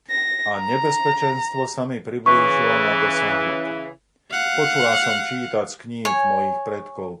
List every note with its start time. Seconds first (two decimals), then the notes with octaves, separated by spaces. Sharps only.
0.11 A#6
0.57 A#5
2.26 C#3 E3 C#6
4.31 F5 F#5
6.05 C#5 G#5